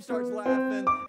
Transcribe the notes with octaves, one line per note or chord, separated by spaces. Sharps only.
B3
C4
D6